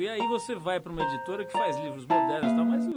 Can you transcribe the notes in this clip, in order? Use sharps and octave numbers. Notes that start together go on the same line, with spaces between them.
A#5
C5 A#5
D5 A#5
E4 A5 A#5
A#3 B4 E5 F5